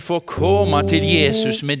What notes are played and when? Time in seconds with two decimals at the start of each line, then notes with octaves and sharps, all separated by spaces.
0.37 F#2 G3
1.27 A3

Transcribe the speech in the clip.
får komme til Jesus med